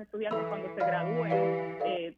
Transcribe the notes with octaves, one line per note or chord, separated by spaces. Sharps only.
E3 A4 E5 B5 E6
E3 D5 F5 B5 F6
G4 B4 D5 F5
A4 D5 F5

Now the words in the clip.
estudiantes cuando se gradúen